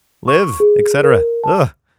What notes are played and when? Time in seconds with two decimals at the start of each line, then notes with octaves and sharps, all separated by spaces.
0.28 C#6
0.60 G#4
1.04 A#4
1.44 A5